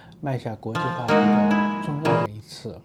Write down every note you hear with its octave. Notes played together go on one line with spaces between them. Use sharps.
F3
G#3 A#3 D#4 F#4
E4
A#2 C#3 E3 A#3